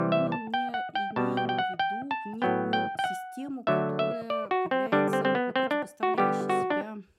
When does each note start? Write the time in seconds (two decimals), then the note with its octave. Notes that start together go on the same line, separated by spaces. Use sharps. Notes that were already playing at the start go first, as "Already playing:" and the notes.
Already playing: C3 E3 G3
0.12 E5
0.32 A5
0.54 G5
0.74 F#5
0.95 G5
1.16 B2 G3 B3 A5
1.37 G5
1.49 G5
1.59 F#5
1.79 G5
2.11 A5
2.42 A2 F#3 B3 G5
2.73 G5
2.99 G5
3.04 F#5
3.67 D3 F#3 A3 E5
3.99 E5
4.30 D5
4.51 F#4
4.71 C4
4.92 D3 G3 B3 D4
5.13 C4
5.25 C4
5.35 B3
5.56 C4
5.71 D4
6.03 F#4
6.18 D3 G3 B3 G4
6.49 F#4
6.70 D4